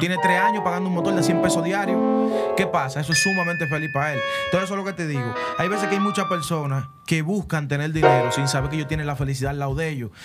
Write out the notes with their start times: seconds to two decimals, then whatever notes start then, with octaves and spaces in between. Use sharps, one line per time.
0.16 A#4 D5 G5 A#5
0.55 F#4 G#4
0.94 A2 D3 G3 C#4 E4
1.85 A3 C4
2.31 F#4 G#4 A4 C5 C#5 E5
3.12 A6 D#7
4.14 C#5
5.13 B3
5.35 E4 B4 D#5
5.54 D#6
5.72 D#4 G4
5.99 D6
8.03 F#4 A#4 C5 D#5 A#5 F6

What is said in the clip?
Tiene tres años pagando un motor de 100 pesos diarios. ¿Qué pasa? Eso es sumamente feliz para él. Entonces, eso es lo que te digo. Hay veces que hay muchas personas que buscan tener dinero sin saber que ellos tienen la felicidad al lado de ellos.